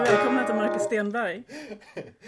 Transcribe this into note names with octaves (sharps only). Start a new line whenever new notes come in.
A#2 G#3 D#4